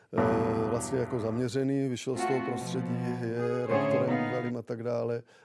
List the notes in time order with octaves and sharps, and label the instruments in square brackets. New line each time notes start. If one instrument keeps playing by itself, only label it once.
[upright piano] E2 G2 B2 F#3
[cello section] A3 C4 F4 F#4
B2 F3
G#4
A2 D3 C#4 G#4 C5 C#5
B3 D#4 F5